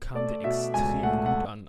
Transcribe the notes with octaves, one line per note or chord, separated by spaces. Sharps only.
A3 D5
B2 E5
C#2 G#5
A3 F#5
F#5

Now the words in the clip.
kam der extrem gut an.